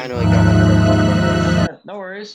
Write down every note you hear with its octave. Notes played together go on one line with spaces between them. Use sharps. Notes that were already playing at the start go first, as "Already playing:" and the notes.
D#2 G#2 F3 D#4 E5 F#6